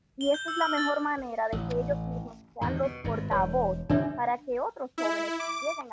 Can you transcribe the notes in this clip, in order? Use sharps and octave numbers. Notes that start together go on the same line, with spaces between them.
G7
G6
E6
F6
A6
A1
E2 G2 D#3
B2
G#1 G2
E1 C#5
C3 E3 G3 D4 C#5 E5
E4
D6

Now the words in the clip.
y esa es la mejor manera de que ellos mismos sean los portavoz para que otros jóvenes lleguen